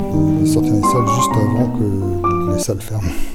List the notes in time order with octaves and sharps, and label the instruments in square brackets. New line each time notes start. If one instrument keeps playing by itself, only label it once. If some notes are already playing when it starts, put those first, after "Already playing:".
Already playing: [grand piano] G3
D#3
D#3
B3
G3 C6
C#6
C#4 C#6
C6
B2 A#5
A#3
A#3
F4
F3 D6
D4